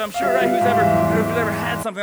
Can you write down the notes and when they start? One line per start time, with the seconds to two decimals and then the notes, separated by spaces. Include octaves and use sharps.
0.14 F5
0.22 G3 E5
0.41 G3 F5
0.61 G#2
0.70 F5
0.79 E2 E5
0.98 E2